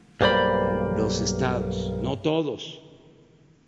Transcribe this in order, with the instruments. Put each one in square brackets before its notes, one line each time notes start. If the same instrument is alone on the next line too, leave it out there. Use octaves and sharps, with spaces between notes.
[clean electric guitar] B1 G2 A#3 C5 D5 B5